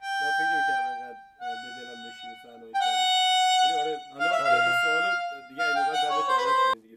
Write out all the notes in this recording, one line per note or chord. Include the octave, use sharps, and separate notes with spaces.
G5
F#5
G5
F#5
F5
E5
F5
F5
G5
F#5
C#5
C5
B4
C5